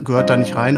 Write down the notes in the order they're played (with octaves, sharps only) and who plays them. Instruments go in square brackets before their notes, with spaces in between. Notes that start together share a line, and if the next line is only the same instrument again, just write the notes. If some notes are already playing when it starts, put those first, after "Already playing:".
[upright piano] G2 F3 C4 [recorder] D#5